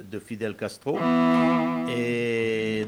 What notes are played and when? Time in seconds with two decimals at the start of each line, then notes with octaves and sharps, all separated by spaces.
0.96 E3 B3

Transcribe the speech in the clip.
de Fidel Castro. Et